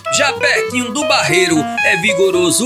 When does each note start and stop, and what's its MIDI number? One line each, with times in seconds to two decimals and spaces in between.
0.06 0.28 76
0.29 0.37 70
0.41 0.50 71
0.56 0.67 69
0.72 0.94 59
1.02 1.14 75
1.18 1.27 75
1.29 1.51 65
1.56 1.76 58
1.77 2.00 80
2.09 2.27 73
2.34 2.61 64